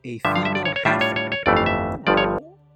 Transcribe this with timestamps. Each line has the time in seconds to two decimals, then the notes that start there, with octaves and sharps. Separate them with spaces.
0.25 G2 D3 F3 E5
0.36 F5
0.45 E5
0.55 D5
0.65 C#5
0.76 C#5
0.85 A2 G3 D4 F4 E5
1.01 C#5
1.16 C#5
1.32 C#5
1.46 G1 F2 E3 A3 D5
1.57 F5
1.66 E5
2.07 G1 G2 F3 D5
2.17 C#5